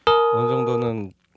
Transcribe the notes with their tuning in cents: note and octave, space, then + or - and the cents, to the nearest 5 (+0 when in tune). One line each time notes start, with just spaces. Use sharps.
A#4 +0 G#5 +40 D#6 +5